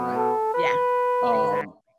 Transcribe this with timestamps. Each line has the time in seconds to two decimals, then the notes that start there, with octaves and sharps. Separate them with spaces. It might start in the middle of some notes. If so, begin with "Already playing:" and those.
Already playing: B2 B3
0.17 A4
0.55 B4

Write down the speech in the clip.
right? Yeah. Um, Exactly.